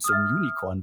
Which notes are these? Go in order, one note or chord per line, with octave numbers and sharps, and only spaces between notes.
E5 D#6 F6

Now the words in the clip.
zum Unicorn